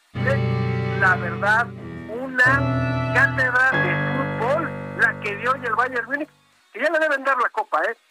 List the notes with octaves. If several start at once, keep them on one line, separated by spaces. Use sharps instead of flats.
F#2 B2 D3 F#3 G3
E2
E1 F2 C#4 D4 E5
G1 G#6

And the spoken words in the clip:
fue, la verdad, una cátedra de fútbol la que dio hoy el Bayern Múnich, que ya le deben dar la copa, ¿eh?